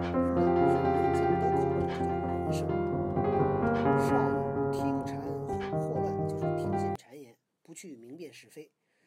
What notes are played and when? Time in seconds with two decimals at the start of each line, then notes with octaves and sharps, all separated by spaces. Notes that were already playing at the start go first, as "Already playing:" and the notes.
Already playing: F2 F4
0.14 C4
0.36 F3 F4
0.46 G4
0.56 C#3 F4
0.66 G4
0.75 F4
0.83 F2 G4
0.94 F4
1.04 C#3 G4
1.14 F4
1.23 G4
1.30 F3 F4
1.42 G4
1.52 C#3 F4
1.62 G4
1.71 F4
1.76 F2 G4
1.90 F4
2.00 F2 G4
2.09 F4
2.19 F2 G4
2.28 F4
2.47 D#3
2.69 G3 F4
2.92 G1
3.16 G1 G4
3.24 G#4
3.32 G4
3.39 G1
3.62 A#3
3.85 C#3
4.09 C#3
4.32 C#3
4.56 C#3
4.79 C#3
5.02 C#3
5.25 C#3
5.49 G3 G4
5.72 D#3
5.95 G2 G4
6.19 D#3
6.42 D#3 F4
6.65 G2
6.73 G4